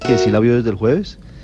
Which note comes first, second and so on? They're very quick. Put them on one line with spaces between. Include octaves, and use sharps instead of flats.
E5 F#4 A#4